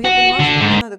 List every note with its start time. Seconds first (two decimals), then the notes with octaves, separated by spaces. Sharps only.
0.05 F#4
0.40 D3
0.61 G#2